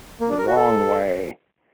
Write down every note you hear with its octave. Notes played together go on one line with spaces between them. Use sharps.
A#3
D4
A#4
F#4
A4